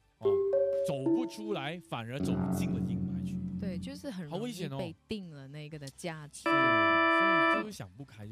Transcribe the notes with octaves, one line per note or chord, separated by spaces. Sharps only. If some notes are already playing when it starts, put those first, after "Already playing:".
G4
C#5
E4
F1 F#2
E4 D5